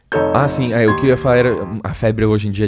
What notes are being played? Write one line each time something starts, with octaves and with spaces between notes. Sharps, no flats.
F1 F2 D#4 A4 C#5 G6
D#2 C6 G#6